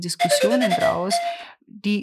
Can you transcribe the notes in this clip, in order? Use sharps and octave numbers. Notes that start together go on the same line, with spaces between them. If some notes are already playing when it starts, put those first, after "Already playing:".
F5
D5
C5
D5
E5
F5
E5
F5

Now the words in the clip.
Diskussionen raus, die